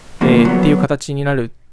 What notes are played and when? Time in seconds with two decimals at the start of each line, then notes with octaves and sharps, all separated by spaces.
0.21 E2 B2 D3 F3 A#3
0.45 F#3 B3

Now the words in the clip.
えー、っていう形になる